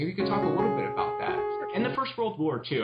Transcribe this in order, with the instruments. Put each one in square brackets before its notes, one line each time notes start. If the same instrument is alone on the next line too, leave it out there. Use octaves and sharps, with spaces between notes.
[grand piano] C#3 G#3 C#4 F#4
G#4
F#4
G#4
G#4
F#4
G#4
C#3 F#3